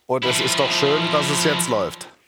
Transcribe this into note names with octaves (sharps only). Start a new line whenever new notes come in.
F3 E4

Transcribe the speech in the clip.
Und es ist doch schön, dass es jetzt läuft.